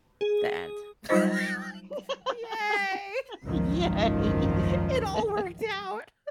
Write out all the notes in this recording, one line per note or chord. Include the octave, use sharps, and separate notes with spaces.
G#4
F#3 G3 D#4 F4 C5 D#5
G#1 C#2 F#2 D#3 F3